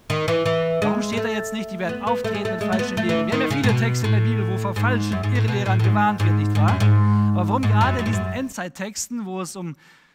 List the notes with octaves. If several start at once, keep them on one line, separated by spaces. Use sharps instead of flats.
D#3
E3
E3
G#3
G#3
A3
B3
B3
A3
G#3
A3
G#3
A3
B3
A3
E3
D#3
C#3
A2
B2
A2
G#2
F#2
G#2
A2
B2
A2
A2
G#2
G#2
G#2
F#2
G#2
G#2
F#2
F#2
G#2
F#2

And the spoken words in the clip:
Warum steht da jetzt nicht, die werden auftreten mit falschen Lehren? Wir haben ja viele Texte in der Bibel, wo vor falschen Irrlehrern gewarnt wird, nicht wahr? Aber warum gerade in diesen Endzeittexten, wo es um